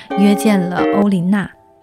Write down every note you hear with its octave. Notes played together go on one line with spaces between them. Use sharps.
C#4 G#4 C#5 G5
D#4 G4 A#4 C#5 F5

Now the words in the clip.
约见了欧琳娜。